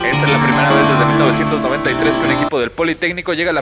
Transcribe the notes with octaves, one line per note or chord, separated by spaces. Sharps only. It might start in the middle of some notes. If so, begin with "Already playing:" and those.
Already playing: F3 G4
D3 A#4
A#3 A4
C4
D3 D4
A3 E4
C4
D3
D4
A3 E4
A3 F4
E4
A3
A3
C3 D4
E4
C3
E4
C3 D4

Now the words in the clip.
Esta es la primera vez desde 1993 que un equipo del Politécnico llega a la